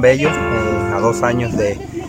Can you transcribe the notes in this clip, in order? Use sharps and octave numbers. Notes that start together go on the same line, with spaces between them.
G3 F4 A4 C#5 F5